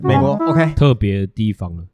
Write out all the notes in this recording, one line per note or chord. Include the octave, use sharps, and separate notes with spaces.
F#4
C#4
G3
G#3
E4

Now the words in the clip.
美国 OK，特别的地方了。